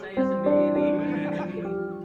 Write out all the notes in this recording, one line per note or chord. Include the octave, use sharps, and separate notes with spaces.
G3 C4 C5
E3
D4 D5
E3
C4 D4 D5
E3
G3
F3
F3
G4
F4